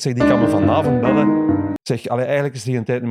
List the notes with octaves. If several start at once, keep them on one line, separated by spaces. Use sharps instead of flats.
G#3 D4
D#3
G2
B3
G#3 D#4
D#3
G2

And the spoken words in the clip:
Zeg, die kan me vanavond bellen. Ik zeg, allee, eigenlijk is er geen tijd meer.